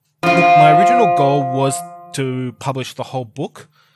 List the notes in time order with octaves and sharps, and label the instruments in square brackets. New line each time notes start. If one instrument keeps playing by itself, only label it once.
[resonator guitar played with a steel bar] F3 F4